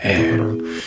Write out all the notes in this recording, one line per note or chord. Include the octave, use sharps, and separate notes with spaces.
B3 E4 G#4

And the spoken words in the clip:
ええだから